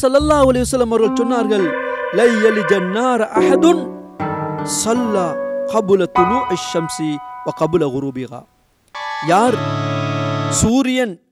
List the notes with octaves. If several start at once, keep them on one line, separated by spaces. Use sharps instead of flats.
C#2
C4
B4 C5 D5
F#3 D4 E4 F#4 C5 D5
D3 D#3 G3 A4
D4
B3 C#5
F#5 B5 D#6
D5 G#5 A5 B5 C#6
C#4 D4
A2 D3 C#4 E4 D#5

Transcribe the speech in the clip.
சல்லல்லா அலி வஸல்லம் அவர்கள் சொன்னார்கள் லை அலி ஜன்னார் அஹதுன் சல்லா கபுல துலு ஷம்சி வ கபுல குரூபிகா யார் சூரியன்